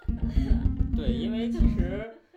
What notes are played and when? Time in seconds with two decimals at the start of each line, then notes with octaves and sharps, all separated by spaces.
0.08 A#3
0.22 A#3
0.36 C4
0.50 A#3
0.65 C4
0.79 C4
0.93 A#3
1.07 A#3
1.60 A#3
1.64 G#3
1.79 C4